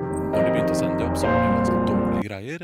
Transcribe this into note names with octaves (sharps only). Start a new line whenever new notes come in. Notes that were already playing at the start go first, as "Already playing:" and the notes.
Already playing: F2 C3 D#3 G4
F1
F2 A#4 D#5
D#3
C3
F1
A#2 C5 F5
C2
F3
C2